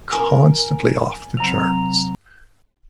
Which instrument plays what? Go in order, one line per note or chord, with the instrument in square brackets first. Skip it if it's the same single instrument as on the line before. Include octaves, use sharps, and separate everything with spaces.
[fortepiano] A#4 [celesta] G#5
[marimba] C3 F#3 C4 [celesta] A#5 F7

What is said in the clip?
constantly off the charts